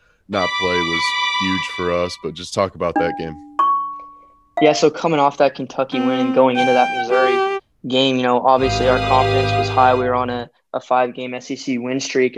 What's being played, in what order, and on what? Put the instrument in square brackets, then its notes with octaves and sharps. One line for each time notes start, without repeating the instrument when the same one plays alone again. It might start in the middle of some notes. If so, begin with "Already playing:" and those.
[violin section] B5 D6
[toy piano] D4
C#6
F5
[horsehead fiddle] C4
G5
G4
[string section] G#1 G4 B4 F5 D#6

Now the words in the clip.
not play was huge for us. But just talk about that game. Yeah, so coming off that Kentucky win and going into that Missouri game, you know, obviously our confidence was high. We were on a, a five game SEC win streak.